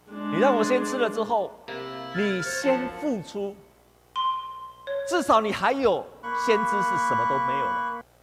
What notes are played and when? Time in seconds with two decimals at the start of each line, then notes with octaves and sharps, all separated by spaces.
0.12 G#3 D4
1.68 C3 A#3 E4
2.14 F6 A6
2.45 C5 C#5
2.63 F#2 F3 F#5 A5
4.16 C6
4.87 C#5
6.23 A#3 B5 C#6 F#6